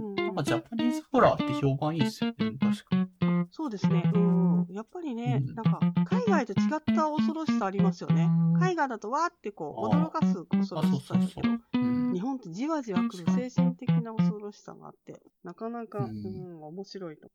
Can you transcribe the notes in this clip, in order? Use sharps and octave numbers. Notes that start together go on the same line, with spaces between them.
F4
E4
D#4
D4
A3
A#3
A3
G#3
F#3
F3
F3
E3
E3
F3
E3
F3
F3
F#3
G3
G#3
A3
A3
A#3
F3
E3
F3
F#3
G3
F#3
F#3
A#3
B3
A#3
F#3
F3
E3
F3